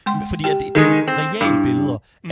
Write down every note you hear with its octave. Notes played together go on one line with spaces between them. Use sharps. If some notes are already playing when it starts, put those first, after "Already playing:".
G#3 G5 C6
G4 G5
D#3 G#3 D#4 A4
C4
G2 D4 E4